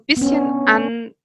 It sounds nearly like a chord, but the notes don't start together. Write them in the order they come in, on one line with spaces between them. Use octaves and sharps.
B3 C#4 D4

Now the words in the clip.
bisschen an